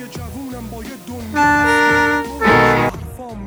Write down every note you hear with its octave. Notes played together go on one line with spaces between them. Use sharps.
D4 A5
A#4
B2 D#3 G#3 A4